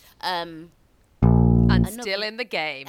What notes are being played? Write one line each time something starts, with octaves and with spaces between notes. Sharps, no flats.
A#1